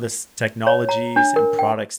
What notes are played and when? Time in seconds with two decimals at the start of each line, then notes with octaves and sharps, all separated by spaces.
0.67 C#5
0.89 A#5
1.16 D4
1.36 A#4
1.59 G5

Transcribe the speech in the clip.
the technologies and products